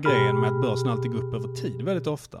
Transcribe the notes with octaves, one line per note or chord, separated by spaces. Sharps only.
B2 G4 G#4 B5 F6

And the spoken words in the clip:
grejen med att börsen alltid går upp över tid väldigt ofta.